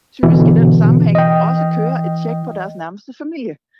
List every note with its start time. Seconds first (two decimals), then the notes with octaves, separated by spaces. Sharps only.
0.23 B2 D3 E3
1.15 D#5 G5